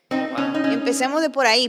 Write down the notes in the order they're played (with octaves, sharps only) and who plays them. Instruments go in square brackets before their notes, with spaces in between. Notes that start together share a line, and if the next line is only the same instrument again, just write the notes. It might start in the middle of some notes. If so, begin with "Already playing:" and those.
[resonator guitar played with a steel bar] C4 D#4
C#4
D#4
C#4